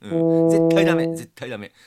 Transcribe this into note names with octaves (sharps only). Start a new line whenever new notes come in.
E3